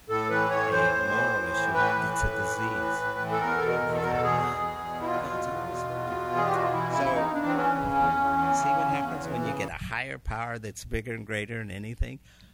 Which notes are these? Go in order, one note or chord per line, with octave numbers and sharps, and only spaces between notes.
A2 A4
E3 B4
A2 C#5
E3 C5
A2
E3
A2
E3
A2 B4
E3
A2
E3
A2
E3
A2
E3
A4
E2 A#4
B2 A4
A#4
E2
A4
B2 A#4
A4
E2 G#4
B2
E2
B2
E4
E2 F4
B2
E2
B2
E2
B2
E2
G#4
G4
B2 F#4
F4
E3 E4
C#3 E4
E2 D#4
E2 D4
C4
E3 C#4
C#3
E2
E2
E3
C#3
E2
E2
E3
C#3